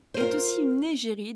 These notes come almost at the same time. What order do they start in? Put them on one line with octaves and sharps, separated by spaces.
C5 A#4 F4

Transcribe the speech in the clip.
est aussi une égérie